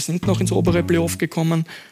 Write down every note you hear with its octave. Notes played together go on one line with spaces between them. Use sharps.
A1
F#2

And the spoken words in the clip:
sind noch ins obere Playoff gekommen